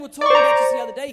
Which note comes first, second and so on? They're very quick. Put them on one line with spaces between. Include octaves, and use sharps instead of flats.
D5 C#6 C5 A#5